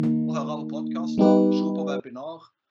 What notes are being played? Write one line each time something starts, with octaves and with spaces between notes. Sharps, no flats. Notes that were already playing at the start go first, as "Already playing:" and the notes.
Already playing: D#3 A#3 D#4
G3 B3 D#4 G4 B4